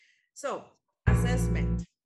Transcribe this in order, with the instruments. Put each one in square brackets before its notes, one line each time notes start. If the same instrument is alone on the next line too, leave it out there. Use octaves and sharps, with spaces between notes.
[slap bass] A#1 E3